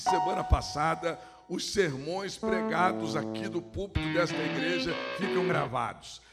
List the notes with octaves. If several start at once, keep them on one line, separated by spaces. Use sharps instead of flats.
F#5 A#5
A3
A2
D#3
E3 D4
C4
B4 C#5
A#3 F#4
C#3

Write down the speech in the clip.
semana passada, os sermões pregados aqui do púlpito desta igreja ficam gravados.